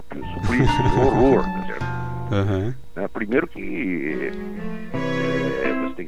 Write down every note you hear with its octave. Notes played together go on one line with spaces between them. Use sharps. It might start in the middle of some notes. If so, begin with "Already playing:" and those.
G1 F2 A5
A#1 G#2 D3 D4 A#5
F#3 G3
D#2 B2 F3
F#3 G#3
F3 A3
C3 E3 B4 C#5
C4 E4 C5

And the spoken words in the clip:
o suplício, o horror, tá certo? Aham. né? Primeiro que é, você tem